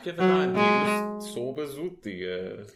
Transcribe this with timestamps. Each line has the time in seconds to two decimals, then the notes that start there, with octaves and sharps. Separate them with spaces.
0.20 F#3
0.56 G#3